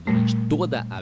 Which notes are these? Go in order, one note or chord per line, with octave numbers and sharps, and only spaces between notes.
A#2 G3 A3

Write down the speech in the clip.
durante toda a